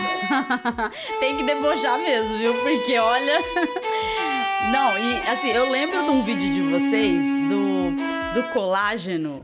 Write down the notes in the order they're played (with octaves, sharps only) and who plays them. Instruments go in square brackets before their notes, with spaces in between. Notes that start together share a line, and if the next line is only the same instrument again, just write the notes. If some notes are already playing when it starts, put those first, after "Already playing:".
Already playing: [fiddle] F#4
A4
B4
A4
G4
F#4
D4
C#4
C#4
E4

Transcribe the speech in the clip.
Tem que debochar mesmo, viu? Porque olha. Não, e assim, eu lembro de um vídeo de vocês do, do colágeno.